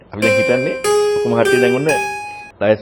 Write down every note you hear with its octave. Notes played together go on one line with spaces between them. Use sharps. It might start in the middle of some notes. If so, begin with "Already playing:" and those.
C4
G#4
G4
G#5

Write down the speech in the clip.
අපි දැන් හිතන්නේ ඔක්කොම කට්ටිය දැන් ඔන්න ලයස්